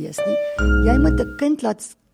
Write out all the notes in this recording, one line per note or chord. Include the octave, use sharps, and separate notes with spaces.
D5
B1 G#2 F6